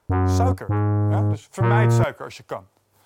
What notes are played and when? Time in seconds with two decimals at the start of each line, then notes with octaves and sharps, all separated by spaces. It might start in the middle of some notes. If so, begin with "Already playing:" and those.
0.10 F#2
0.69 G#2
1.61 A#2